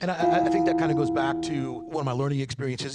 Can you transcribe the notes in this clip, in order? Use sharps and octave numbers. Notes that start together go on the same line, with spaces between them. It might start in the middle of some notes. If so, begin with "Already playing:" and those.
E2 F4 F5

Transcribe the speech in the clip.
And I, I think that kind of goes back to one of my learning experiences.